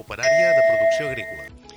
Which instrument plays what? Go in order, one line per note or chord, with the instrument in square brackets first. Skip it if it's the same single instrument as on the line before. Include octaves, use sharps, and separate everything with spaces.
[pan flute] E5 [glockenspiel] A#6 C7